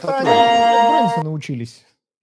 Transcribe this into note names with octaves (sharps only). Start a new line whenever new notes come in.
A#3 A#5